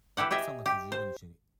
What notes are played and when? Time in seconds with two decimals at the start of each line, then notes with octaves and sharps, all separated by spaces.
0.17 E3 E4 G4 F#5
0.31 G4 G#4 D#5 E5
0.66 G4
0.92 C5